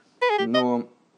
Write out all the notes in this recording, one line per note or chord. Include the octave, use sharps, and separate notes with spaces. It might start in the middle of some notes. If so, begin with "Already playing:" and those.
B4
G#4
G4
D#5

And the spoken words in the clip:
но